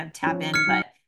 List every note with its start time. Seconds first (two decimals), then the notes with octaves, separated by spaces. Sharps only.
0.22 F3 C#4
0.54 F6 G#6 C#7
0.67 F#3 D#4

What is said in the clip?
of tap in. But